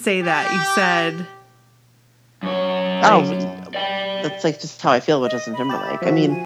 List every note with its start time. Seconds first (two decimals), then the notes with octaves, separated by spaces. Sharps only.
0.22 G4
2.43 F#2 C#5
3.74 D5 G5
5.22 D#5
5.54 B5
5.69 G4 A5
5.85 E5
6.02 F3 F#4
6.29 G#5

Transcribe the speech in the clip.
say that. You said, oh, that's like just how I feel about Justin Timberlake. I mean,